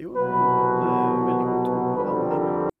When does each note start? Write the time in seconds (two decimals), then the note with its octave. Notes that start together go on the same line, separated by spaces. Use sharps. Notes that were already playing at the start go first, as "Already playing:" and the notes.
0.13 C2 B2 F#3 B3 B4
1.96 F2 D3 G3 C4 B4
2.27 A#4